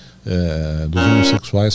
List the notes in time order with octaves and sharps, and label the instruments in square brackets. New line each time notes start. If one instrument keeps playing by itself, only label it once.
[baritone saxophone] A#2 [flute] C#4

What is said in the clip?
é, dos homossexuais